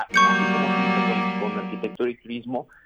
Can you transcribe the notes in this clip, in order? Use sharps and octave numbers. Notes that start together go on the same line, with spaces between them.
F#3 G3 A#3 C#6 G6 C#7